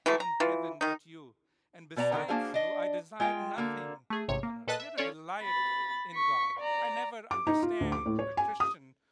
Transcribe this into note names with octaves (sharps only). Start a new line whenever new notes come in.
E3 F#3 G#3 A3
A#5
E3 F4
D#3 D#4
B2 B3 D5 G#5 A#5
D3 D#3 F4 A#4
A#3 D4 F#4 G#4 C5 F5
D4 D#5
G#3 F4 G5
D3 A#3 F#4
A3 G#4
A1 G#2 C3 C#5
A#3
A#2 A4 B4 D#5 A5 F#6
E5
C#4 F4 A4 C#5 D5
B5 A6
C#6 B6
D5 A#5
D6
D#4
F4
D2
D6
A2
C#5
G#5
D#6